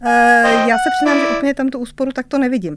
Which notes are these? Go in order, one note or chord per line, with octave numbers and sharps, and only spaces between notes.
G#5
C5 D#5 G5
F#5
E4 D5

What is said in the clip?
Já se přiznám, že úplně tam tu úsporu takto nevidím.